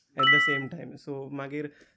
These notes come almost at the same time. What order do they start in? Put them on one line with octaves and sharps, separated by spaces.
E6 F#7 B6